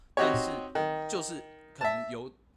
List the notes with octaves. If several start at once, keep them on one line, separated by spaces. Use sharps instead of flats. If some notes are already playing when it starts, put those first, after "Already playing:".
C4 D#4 F#4 G4 C#5
D#3
E5 A5